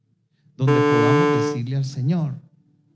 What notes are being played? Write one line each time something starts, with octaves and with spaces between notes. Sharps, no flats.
D3